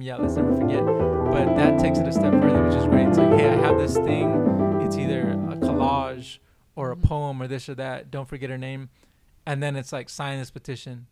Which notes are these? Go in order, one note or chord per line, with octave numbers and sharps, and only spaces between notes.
D4
E2 C4
B3 D4
C3
C4 E4
A2 D4 F4
G4 B4
E3
A4 C5
E2 G4 B4
G4 B4
B2
E4 G4
F2 F4
E4
D3 D4
C4 E4
F2
E3
G2 E4
D4
D3 C4
B3 D4
E2
B2
D4
G2 C4 E4
D4 F4
E3
E4 G4
A2 F4 A4
F4 A4
E3
G4 B4
E2 A4 C5
C3
F4 A4
A2 D4 F4
E4 G4
E3
B3 D4
G2 C4
E4 G4
E3
E4 G4
G2
E3
G2
E3
E2 C4 E4
B3 D4
C3 C4